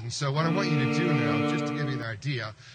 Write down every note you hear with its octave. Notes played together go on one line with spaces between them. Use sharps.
D3 A#3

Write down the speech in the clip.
And so, what I want you to do now, just to give you an idea,